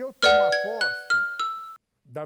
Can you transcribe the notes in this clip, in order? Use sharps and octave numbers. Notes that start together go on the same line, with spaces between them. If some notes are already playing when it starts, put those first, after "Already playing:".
B4 D5 F#5 F6
G#6
F#6
F6
E6